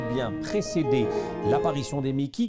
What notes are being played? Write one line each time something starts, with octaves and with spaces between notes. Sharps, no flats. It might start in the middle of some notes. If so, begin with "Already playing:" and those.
Already playing: D#3 A#3 D#4
D#5
D#5
G#4
F3 A#3 D#4 F4
G#4
F4
F4
G#4
C5